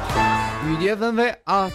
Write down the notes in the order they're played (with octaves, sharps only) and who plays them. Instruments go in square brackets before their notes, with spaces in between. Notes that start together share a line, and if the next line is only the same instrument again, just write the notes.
[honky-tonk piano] A2 [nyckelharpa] A5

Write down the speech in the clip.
雨蝶纷飞啊！